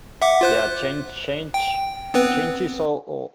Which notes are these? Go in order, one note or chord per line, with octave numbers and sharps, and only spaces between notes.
E5 F#5 D6
F4 C5 F#6
G5
B3 C4 B4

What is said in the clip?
Yeah, change, change, change is all,